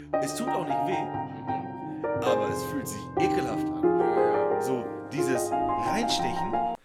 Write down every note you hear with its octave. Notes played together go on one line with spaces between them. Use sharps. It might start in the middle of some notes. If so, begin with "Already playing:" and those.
Already playing: D2
D3 D#5 G5
D3 G5 A#5
F5 G#5
D3
G5 A#5
C2 G5 A#5
C2 G5 A#5
D#3
A#4 D5
C2
G#4 C5
F1
F1
D#2 G4
D#3
F3 F4 G#4
G4 A#4
G#2 G#4 C5
A#4 D5
G#3 G4 A#4
G#2
G#1 F4 G#4
D#5 G5
G#1 F5 G#5
G#5 C6
G#1 G5 A#5
F5 G#5
F3 G5 A#5
G5 A#5
A#3 F5 G#5